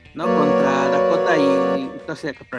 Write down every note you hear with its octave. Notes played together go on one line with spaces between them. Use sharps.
F#3 A#3 B4 C#5 D5